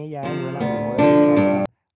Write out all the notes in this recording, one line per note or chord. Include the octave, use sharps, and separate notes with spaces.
C3 F3
D2 B3
D3 F3 D4
G2 D4